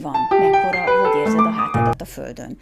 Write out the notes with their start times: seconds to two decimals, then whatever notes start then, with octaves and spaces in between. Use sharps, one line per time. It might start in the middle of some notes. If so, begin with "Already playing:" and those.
0.14 A5
0.31 G4
0.53 G5
0.73 C7
0.87 B4
1.05 A4
1.26 A3
1.39 D6
1.59 D#6
1.74 A#2